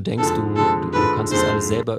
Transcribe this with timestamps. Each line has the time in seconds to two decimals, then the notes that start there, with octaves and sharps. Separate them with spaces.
0.18 F2 D3 F3 G#3 A4
0.56 F2 D3 F3 G#3 A4
0.93 F2 D3 F3 G#3 B4
1.30 F2 D3 F3 G#3 C5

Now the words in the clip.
denkst, du, du, du kannst das alles selber